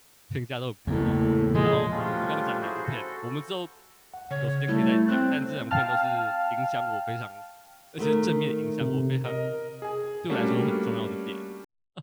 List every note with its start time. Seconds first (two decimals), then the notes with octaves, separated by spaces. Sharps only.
0.87 E2 A2 C#3 A#3
1.54 A#2 F3 G#3
1.91 F3 G3 A3 C#4 D4 F4
2.61 E4 F#4 G#4 C5
2.84 F#4 A4
4.14 F#5
4.31 C#3 C#5
4.69 G3 A3 E4
5.09 C4 F#6
5.71 F5 G5 A5 F6
7.98 D#3 A3 A#4
8.81 C3
9.25 A#4 D#5
9.82 G#4 G#5
10.30 G3 A3 A#3 C#4 D4 F#4